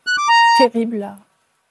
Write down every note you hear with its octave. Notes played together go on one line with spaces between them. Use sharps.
F#6
D6
A#5